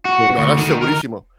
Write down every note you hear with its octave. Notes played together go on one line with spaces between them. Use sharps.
F#4
D2
D#3
A#4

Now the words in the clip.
Lo harán segurísimo.